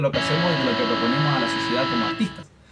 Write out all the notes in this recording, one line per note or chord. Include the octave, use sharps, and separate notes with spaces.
C#4 E4